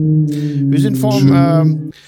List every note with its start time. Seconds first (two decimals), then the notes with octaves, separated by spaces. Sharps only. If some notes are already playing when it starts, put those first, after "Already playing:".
Already playing: D#3
0.24 D3
0.55 C#3
0.85 C3
1.15 C#3
1.44 D#3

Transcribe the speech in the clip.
Wir sind vom, ähm,